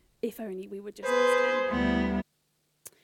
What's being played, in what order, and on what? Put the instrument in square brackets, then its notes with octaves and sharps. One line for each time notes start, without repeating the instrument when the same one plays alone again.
[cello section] B3 [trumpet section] G#4 C5 [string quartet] B4
[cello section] D2 G3 E4 [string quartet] B3